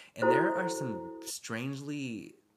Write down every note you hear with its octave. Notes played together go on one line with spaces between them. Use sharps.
E4 F#4 A4 C5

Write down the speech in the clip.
And there are some strangely,